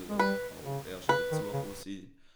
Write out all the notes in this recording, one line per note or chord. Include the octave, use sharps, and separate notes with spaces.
G#3
G3 B4
C#3
C#3 B4
D#3
C#3